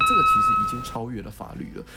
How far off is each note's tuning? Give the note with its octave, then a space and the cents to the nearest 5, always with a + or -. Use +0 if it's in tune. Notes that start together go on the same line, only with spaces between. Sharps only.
E6 -40